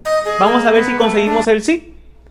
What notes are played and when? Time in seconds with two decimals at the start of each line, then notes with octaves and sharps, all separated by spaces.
0.05 D#5
0.25 G#4
0.46 A#3
0.74 B3
1.00 A3
1.25 D4